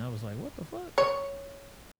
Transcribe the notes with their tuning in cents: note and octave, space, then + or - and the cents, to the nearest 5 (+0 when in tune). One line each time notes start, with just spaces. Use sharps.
C#5 +5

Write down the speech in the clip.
I was like, what the fuck?